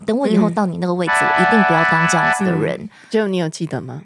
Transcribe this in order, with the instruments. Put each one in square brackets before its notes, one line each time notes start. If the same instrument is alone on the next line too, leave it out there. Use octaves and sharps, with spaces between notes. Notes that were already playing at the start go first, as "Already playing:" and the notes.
[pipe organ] D5 E5 F#5 G#5 A5 B5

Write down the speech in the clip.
等我以后到你那个位置，嗯、我一定不要当这样子的人。”结果你有记得吗？